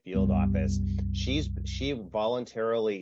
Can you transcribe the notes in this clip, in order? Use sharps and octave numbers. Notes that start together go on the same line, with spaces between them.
C2 F#2 G3 B3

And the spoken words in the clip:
field office. She's, she voluntarily,